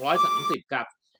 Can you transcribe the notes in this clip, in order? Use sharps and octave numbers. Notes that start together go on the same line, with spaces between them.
D6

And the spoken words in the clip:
230 ครับ